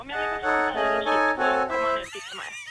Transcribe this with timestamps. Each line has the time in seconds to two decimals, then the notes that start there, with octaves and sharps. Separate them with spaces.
0.11 G#4 D#5 F#5 A5
0.42 D#4 A4 C#5 F#5
0.74 A3 C#4 G#4 D#5
1.05 D#4 A4 C#5 G#5
1.37 C4 F#4 A4 C#5 G#5
1.69 E4 C5 E5